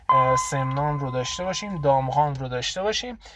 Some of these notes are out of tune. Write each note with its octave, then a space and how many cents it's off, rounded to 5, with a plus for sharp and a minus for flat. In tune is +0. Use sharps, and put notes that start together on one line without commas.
C6 -35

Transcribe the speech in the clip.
سمنان رو داشته باشیم دامغان رو داشته باشیم